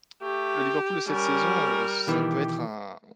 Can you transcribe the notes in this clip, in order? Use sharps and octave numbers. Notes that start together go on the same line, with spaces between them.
A3 G4
G3 C#4 A#4
B2 D#3 E3 G4